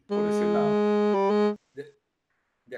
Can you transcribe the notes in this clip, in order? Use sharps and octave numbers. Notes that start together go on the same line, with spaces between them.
G#3
G3
G#3